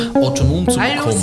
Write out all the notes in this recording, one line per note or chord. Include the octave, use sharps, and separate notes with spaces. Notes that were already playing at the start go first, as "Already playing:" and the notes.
Already playing: A#3
C#4
E2
B3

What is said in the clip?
autonom zu Hallo bekommen.